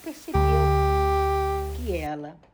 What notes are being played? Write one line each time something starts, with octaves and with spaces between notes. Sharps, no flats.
D2 G4